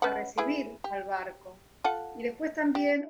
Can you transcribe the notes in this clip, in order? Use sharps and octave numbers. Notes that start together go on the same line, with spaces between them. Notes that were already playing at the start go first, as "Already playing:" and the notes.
C#4 B4 F#5
E4 G#4 B4
G4
F4 A4 F#5
G4